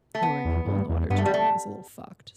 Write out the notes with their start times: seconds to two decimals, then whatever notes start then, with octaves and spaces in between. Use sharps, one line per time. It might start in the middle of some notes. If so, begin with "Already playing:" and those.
0.15 A3
0.23 B3
0.45 E2
0.66 G2
0.89 E2
1.10 G2 B3
1.18 A3
1.26 G3
1.34 A3